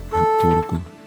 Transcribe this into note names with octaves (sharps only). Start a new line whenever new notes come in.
A4